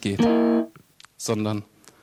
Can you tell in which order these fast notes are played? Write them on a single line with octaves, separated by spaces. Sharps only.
A#3 A#4 D#5 E4